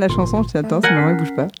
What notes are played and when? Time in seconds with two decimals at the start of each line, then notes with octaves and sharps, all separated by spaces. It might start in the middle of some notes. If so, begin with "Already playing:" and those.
0.09 G#1 A#2 C6
0.64 A3
0.83 A#4 F#5 G#5
0.97 C#4 B6 C7